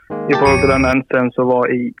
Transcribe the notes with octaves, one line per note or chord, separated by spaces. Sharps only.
D#3 G#3 A#3
G4 A5
A#1 F2 C#5 C#7 D#7
D#2